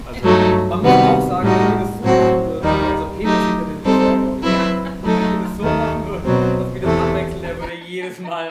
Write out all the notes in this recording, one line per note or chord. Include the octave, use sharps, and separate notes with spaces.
G2 F#3 A3 D#4
C3 D#3 G3 B3 F#4
A2 G3 D#4 F#4
A2 F#3 C4 F#4
D#2 D#3 G3 D#4
F#3 A3 D#4 G4
G3 C4 D#4 A4 C5
F#3 C4 E4 B4
F#3 A3 D#4 A4
D#2 D#3 A3
B2 F#3 C4
E2 C3 E3 A3